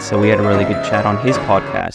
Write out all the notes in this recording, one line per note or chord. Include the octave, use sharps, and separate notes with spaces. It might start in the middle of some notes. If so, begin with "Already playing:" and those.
Already playing: G#1 G2 D3 C#5
C5
B4
C5
E5
E2 C#3 F3 G#3 D#5
E5
E5
D#5
C#5
D5
G1 F#2 C#3 E3 C#5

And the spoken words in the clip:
so we had a really good chat on his podcast.